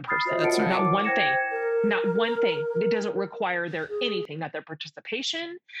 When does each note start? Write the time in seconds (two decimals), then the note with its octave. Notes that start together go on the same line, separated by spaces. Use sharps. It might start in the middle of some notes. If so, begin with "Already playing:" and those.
0.08 B5 D#6 F6 A6 C7
0.25 F4 F#4 C5 C#5 D#5 E5
0.43 A#4 C#5 F#5 A5 C#7 D7
0.74 E4 D6
1.04 C5 G5 G#6 A#6 C#7 E7
1.51 A#4
3.89 G#4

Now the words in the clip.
person. That's right. Not one thing. Not one thing. It doesn't require their anything, not their participation.